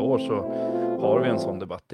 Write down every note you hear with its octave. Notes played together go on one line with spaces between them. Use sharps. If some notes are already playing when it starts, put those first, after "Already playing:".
Already playing: C3 E3 A3 C4
C5
B2 A3 C4 E4
F4
A2 E3 G3 C4 G4
F4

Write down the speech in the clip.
år så har vi en sån debatt